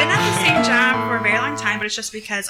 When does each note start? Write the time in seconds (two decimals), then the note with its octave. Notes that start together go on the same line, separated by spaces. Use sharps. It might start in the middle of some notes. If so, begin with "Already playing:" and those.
Already playing: A2
0.17 F3
0.48 F5
0.56 A#3 E5
0.93 A2
1.31 A2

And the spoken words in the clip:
I've been at the same job for a very long time, but it's just because